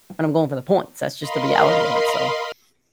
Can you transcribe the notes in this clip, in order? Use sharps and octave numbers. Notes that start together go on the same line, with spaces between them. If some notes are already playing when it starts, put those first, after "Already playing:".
A#4 D#5 F5 B5 C6